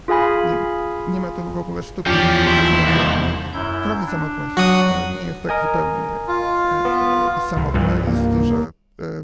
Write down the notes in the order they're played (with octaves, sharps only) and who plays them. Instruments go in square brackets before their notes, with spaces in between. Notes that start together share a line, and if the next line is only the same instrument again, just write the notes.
[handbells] F4 G#4 F5 G#5 B5
[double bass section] E2 [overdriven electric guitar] F3 [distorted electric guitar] C#4 D5 [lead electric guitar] G4
[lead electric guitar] D#2 C5 [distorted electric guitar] E4
[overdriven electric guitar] C2
[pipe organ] F#2 E4 G6
D4
[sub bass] F#3 [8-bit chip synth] F#4 F#5 D#6
[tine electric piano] A#4 D#5 G#5
[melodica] F4
[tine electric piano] B3
[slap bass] C2
C2 G2 F3
[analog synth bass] A#3